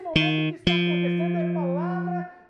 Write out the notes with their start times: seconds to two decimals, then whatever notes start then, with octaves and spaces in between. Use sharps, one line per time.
0.16 D#3
0.67 F3